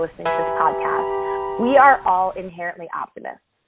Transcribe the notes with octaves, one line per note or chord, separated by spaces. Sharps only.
G4 B4 E5 G#5 A#5 B5